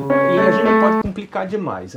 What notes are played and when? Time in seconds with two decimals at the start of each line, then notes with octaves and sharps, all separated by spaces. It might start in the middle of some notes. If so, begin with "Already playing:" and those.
Already playing: C#3
0.10 C#4
0.37 A3
0.65 A3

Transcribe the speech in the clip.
e a gente não pode complicar demais.